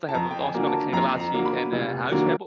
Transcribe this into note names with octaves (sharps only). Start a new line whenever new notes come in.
A5
F2 A#5
G5
G#5
D3 F#3 A#3
A5
F2 A#5
A#5
D3 F#3 A#3
B5
F1
D#2 D3 F#3 A#3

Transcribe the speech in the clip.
te hebben, want anders kan ik geen relatie en uh, huis hebben